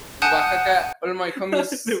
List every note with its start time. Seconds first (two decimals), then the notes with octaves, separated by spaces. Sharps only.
0.22 F#5 G#5 A5 D#6 F#6 G6